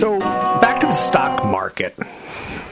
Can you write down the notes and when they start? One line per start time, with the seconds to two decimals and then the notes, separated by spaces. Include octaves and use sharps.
0.20 B2 F#3 F#4
0.41 B3
0.61 C4
0.80 B2 F#3 C4
1.11 C4
1.26 C4